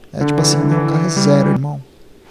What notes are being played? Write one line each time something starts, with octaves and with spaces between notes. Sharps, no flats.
D3
E3
E3
D3
E3
G3